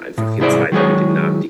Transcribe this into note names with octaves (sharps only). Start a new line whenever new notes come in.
A2
C2 G#2 E4 G#4 C5 D5
D#3 F#3 G#3 G#4 C#5